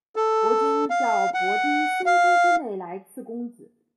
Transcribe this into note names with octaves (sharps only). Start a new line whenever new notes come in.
A4
F5
F#5
F5